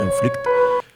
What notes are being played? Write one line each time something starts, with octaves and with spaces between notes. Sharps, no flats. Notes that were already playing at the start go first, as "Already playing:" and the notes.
Already playing: C#5
B4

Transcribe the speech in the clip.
конфликт.